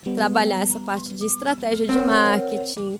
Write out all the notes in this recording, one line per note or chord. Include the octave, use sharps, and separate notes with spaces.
G3 B3
C4 A#4 C#5 F#5